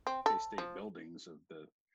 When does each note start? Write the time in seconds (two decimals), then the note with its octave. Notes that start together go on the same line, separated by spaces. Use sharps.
0.07 C4
0.26 A4
0.58 F3